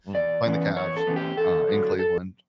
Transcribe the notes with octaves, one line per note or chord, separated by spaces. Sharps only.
E2 D5
C#3 E3 B3
E2 C#5
A4
C#3 E3 B3
G4
E2 A4
D3 F#3
A4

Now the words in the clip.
Mm. Playing the Cavs uh, in Cleveland.